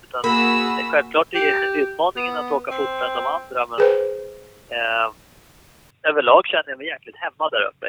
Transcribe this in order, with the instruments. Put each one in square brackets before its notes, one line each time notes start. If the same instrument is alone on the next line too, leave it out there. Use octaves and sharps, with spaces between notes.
[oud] A#3 [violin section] F#4 G#4 E6 [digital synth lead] B5
[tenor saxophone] G4
B3
C4
[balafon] G#4 B4 C5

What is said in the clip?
Utan eh, självklart är utmaningen att åka fortare än de andra, men eh, överlag känner jag mig jäkligt hemma där uppe.